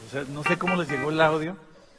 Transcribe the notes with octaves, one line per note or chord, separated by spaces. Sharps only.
G4 A#4
G4 A#4
D#4 G4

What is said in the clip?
O sea, no sé cómo les llegó el audio.